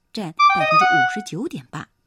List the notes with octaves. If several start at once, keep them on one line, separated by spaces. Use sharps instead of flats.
D6
G5
D#5
D#6
F#5